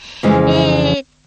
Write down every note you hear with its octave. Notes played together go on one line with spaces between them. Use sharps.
F2 C#3 E3 G#3